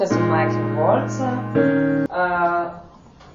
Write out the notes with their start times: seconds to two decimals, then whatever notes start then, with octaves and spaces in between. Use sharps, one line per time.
0.10 A#2 G#3 D#4
1.55 D#3 C#4 A#4